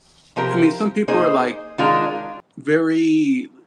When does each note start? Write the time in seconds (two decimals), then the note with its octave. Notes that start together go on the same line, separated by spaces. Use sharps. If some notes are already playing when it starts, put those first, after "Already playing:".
0.36 C3 F3 C4 G4 A#4
1.08 A#3 D#4 G#4 C5 D#5
1.78 D#3 G#3 D4 F4 A#4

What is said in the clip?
I mean, some people are like very